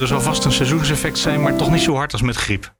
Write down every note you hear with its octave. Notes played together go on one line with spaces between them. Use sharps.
C3 G3 A#3 A#4
C4 C5
C4 C5
C3 E3 G3 D4 D5
E4 E5
F4 F5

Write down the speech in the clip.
Er zal vast een seizoenseffect zijn, maar toch niet zo hard als met griep.